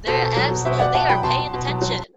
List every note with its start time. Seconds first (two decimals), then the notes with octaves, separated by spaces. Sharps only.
0.07 B2 A4 C5
0.22 B2
0.37 F#3
0.51 B2
0.65 B2 C5 E5
0.80 B2 D5 F#5
0.95 B2 F#5 A5
1.09 F#3 G5 B5
1.23 B2 A5 C6
1.39 B2
1.54 B2
1.68 F#3
1.82 F#3